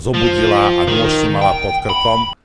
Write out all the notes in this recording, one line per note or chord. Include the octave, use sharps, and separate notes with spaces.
F3
D#3
G5
B5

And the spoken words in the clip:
zobudila a nôž si mala pod krkom,